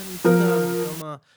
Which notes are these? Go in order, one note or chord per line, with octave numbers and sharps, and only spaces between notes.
F3 A#4